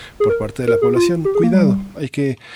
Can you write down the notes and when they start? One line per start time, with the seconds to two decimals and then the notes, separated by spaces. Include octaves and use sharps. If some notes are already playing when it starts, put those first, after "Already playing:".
0.20 G#4
0.30 A#4
0.67 A#4
0.82 G#4
0.96 F4
1.25 G4
1.35 G#4
1.43 A#3
1.54 G3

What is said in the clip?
por parte de la población. Cuidado, hay que,